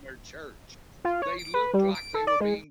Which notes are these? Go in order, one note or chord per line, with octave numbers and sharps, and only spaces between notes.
F4
C#5
D7
B4
G3
D7
A4
D5
G#3